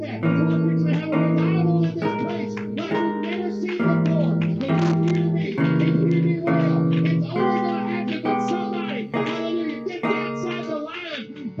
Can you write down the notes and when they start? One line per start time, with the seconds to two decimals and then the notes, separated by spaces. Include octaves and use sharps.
0.23 E3 A#3 C#4
1.12 E3 A#3 C#4
2.02 G#3 D#4 A#4
2.91 G#3 D#4 A#4
3.80 G#2 E3 G3 A#3
4.69 G#2 E3 G3 A#3
5.58 C#3 E3 A#3
6.47 C#3 E3 A#3
7.36 G#3 B3 G4
8.25 G#3 B3 G4
9.14 A#3 D#4 G#4
10.03 A#3 D#4 G#4